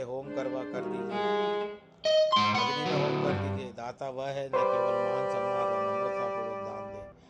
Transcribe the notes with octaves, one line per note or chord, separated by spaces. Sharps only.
G#3 D4 C5
D#3 G3 F4 F#4
G#3 G#4
D#5
G#2 C6
B4 F#5
D3 F#3
G2
G3 B4 C5 D5